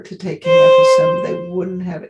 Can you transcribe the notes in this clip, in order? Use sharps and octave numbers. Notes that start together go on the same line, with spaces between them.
C5